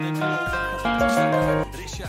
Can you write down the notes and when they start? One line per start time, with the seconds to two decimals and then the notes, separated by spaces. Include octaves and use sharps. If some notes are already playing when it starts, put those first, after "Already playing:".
Already playing: D#3
0.21 F4 D#5 F#5
0.53 C5
0.85 A#3 F5 G#5
1.01 C#5 F5
1.17 D#3 C#5 F5
1.32 C5 D#5
1.48 A#4 C#5